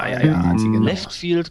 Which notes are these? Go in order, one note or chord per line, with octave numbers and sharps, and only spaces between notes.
D#3
F2
F2
A2